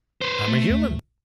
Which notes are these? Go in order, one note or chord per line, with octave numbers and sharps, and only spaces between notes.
B4 C5
A3
D#2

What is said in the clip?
I'm a human.